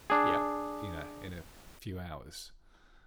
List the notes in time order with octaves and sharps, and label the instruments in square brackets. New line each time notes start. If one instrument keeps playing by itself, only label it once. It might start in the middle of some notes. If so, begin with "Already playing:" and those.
[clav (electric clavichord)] D4 G#4